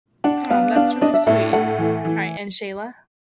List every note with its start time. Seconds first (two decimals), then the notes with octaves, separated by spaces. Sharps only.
0.24 D4 F#5
0.50 B3 F5
0.75 D4 F5
1.01 D4 D#5
1.14 E5
1.27 A2 E5
1.53 A3 F#5
1.78 E3
2.05 E3